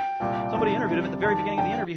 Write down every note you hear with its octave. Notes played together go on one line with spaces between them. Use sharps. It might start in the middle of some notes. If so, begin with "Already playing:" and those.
Already playing: G5
C2 A#2 G3
F2 C3 D#3 G3 A5
F2 C3 G3
F2 D#3 G3 A5
F2 D3 G3 G5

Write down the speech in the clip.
somebody interviewed him at the very beginning of the interview.